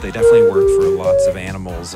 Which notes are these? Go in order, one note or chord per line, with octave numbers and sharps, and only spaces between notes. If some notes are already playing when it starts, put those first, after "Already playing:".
A#4
G4
C#5